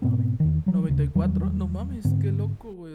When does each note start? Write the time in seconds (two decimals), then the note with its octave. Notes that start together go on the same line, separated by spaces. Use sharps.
0.02 G#2 B2 B3 C4
0.40 E2 D#3
0.66 E3 F#3 G3
0.89 D2 C#3
1.15 E2 D#3 F#3 G3
2.05 G#2 D3 B3 C4